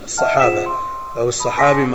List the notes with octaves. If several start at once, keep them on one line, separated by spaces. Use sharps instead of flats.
D#5 E5 F#5 A5 F6
F4 G#4 C5 F#5 B6 E7
C6
A5 B5 D#6
G#5 A5 C6 D6 A#6 B6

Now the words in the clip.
الصحابة. أو الصحابي من